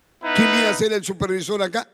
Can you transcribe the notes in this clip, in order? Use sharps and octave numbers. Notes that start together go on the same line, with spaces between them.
B3 D#4 E4 B4